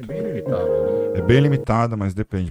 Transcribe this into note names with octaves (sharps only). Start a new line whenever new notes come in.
D#3 A#4 C#5
A#3 C5
A#4
G#4 C5
G#2 A#4
G#2 A#4